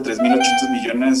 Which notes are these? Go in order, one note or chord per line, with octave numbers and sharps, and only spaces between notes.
E5
F5
F#5
B4
G5